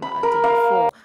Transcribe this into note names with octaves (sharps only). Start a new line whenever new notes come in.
B5
A#4
F5